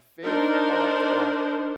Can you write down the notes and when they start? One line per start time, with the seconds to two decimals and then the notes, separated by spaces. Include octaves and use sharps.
0.23 D4 D#4 A#4 C5